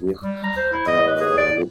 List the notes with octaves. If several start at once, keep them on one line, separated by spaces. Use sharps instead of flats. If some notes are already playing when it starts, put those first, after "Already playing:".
G3
A#5
C5
E4
D#5
B4
G#4
D5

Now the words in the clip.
них э,